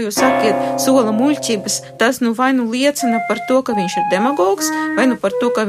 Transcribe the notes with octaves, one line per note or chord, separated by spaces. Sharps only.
C3 F4 C#5
F5
G#5
D#4
B4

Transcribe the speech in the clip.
jūs sakiet, sola muļķības, tas nu vai nu liecina par to, ka viņš ir demagogs, vai nu par to, ka